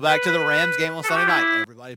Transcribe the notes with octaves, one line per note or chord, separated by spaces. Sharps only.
B4
B4
A4
F#4
G4
E4